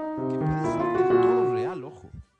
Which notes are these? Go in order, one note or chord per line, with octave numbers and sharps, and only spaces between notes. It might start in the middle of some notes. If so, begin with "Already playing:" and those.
Already playing: D#4
C3
D#3
A#2 E4
F4
F#4
A#2 F#4